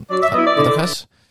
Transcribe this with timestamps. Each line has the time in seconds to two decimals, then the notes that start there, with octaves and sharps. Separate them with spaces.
0.11 F#3 D5
0.22 E5
0.34 B3 E4 D#5
0.45 D5
0.57 D3